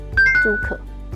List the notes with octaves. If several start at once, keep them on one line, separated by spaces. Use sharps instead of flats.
G6
C7
F#6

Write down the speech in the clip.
租客、